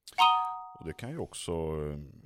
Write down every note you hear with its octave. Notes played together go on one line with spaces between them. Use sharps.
F#5 A#5 C6 D#6 D#7